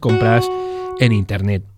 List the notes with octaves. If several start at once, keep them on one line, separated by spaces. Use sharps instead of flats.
F#4